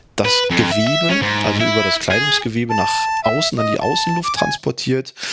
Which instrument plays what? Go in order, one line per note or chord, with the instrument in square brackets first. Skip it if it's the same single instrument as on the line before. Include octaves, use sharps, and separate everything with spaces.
[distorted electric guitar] B4
F2
E5
E5
C#4
G#2
E4
G#4
[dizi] A5
E5
D#5
A5
D6
G#5